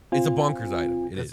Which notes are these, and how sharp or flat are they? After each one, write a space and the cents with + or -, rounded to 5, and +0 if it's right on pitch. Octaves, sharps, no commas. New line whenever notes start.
C4 +0 F4 +0 G#5 -30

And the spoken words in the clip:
It's a bonkers item. It That's is.